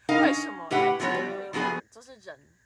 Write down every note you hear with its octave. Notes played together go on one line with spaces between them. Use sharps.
D#4 A#4 F5
C#4
A2 G4 B4 F#5
F3 F#3 B3 F#4 C#5
G3
F3 F#3 B3 G#4 G#5